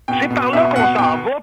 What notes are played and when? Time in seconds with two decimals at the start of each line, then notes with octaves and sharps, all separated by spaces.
0.08 B2 G5
0.31 B2
0.53 B2 E5
0.76 B2 F#5
0.98 B2 G5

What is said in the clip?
c'est par là qu'on s'en va.